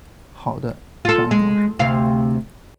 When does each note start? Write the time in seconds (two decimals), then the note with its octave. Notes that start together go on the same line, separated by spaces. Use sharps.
1.05 F4 A4
1.31 G#3
1.79 D2 C3 F5